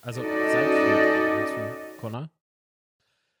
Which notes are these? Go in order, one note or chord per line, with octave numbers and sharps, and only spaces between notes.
C#4 D#4 F#4 A4 D5 D#5